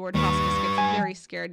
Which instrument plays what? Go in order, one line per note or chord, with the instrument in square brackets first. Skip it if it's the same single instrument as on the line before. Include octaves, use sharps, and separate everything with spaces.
[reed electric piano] D#2 [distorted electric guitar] G3 B4 [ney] C#6
[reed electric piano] G#5